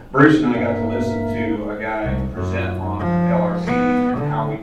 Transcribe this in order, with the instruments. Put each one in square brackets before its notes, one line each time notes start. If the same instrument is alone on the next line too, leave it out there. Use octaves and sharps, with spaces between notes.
[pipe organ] G2 E5 [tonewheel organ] A#3
[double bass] C2
F#2
F3
B3
D3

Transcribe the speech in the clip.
Bruce and I got to listen to a guy present on LRP and how we